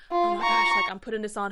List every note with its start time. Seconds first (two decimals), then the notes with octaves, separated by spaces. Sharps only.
0.12 F4
0.43 A#5 C#6